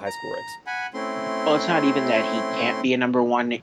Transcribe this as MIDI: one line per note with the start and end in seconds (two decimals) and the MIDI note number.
0.06 0.55 82
0.66 0.86 78
0.66 0.86 80
0.66 0.86 83
0.94 2.81 57
0.94 2.81 60
0.94 2.81 61
0.94 2.81 64
0.94 2.81 84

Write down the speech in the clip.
high school ranks well, it's not even that he can't be a number one.